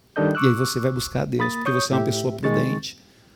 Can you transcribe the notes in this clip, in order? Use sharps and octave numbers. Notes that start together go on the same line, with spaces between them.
D#3 G3 D4 A4 D#5 G6
C#6 D6 E6 F#6
A#3 B5 D#6 A6
C#5 C#6 D#6 G6
A2 G4 E5
D#3 G#3 C#6 A6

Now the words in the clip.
E aí você vai buscar a Deus, porque você é uma pessoa prudente.